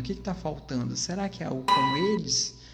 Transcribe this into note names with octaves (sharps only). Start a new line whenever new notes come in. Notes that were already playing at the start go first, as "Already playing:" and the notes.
B5